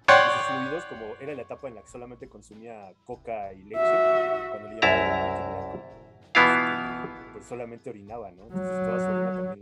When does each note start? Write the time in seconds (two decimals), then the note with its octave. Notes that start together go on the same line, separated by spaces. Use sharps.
0.08 C#5 D5 F#5 G5 C6
3.76 F#4 E5
4.82 C2 F#2 E4 A5 A#5
6.35 B2 E3 B3 E4 F4 F5
8.54 F#3